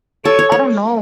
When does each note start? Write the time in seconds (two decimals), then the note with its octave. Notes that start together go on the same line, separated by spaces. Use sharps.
0.25 A4 C#5
0.39 C#5
0.52 C#5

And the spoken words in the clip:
I don't know,